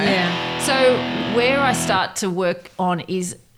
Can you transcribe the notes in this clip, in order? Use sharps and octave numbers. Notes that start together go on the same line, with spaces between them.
E2 B2